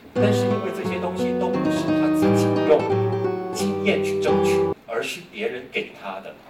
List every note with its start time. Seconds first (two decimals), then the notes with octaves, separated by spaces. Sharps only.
0.15 A2 G3 B3
0.50 A3
0.84 F#2 F#3 A3
1.19 B3
1.53 D#2 D#3 F#3 C4
1.65 D#4
1.76 E4
1.88 D#4
2.22 A2 E3 G3
2.56 D#4
2.67 F#4
2.79 A4
2.90 A2 F#3 G4
3.12 G4
3.24 F#4
3.53 A4
3.58 G2 D#3 G3 G4
4.27 F#2 E3 G3 G4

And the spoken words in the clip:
但是因为这些东西都不是他自己用经验去争取，而是别人给他的